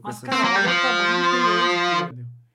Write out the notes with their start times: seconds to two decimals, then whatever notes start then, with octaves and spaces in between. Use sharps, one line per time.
0.32 C4
0.44 A#3
0.56 G3
0.67 F3